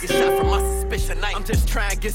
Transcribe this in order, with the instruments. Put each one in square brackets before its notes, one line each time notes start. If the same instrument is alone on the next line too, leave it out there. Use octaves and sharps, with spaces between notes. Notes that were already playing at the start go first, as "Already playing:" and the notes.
[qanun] G4 C#5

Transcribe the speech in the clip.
get shot from my suspicion. I'm just trying to get